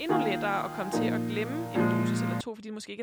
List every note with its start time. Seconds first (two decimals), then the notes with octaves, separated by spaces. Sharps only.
0.09 D#3 A#3 F4 G#4
0.93 A#2 F3 A#3 D#4
1.75 A#2 F3 G#3